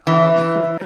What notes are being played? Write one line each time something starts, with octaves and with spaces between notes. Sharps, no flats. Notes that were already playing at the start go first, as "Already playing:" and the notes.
E3